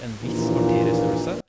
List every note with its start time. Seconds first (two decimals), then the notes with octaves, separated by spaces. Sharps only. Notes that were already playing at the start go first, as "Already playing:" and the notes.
0.21 A#1 D#2 A#2 E3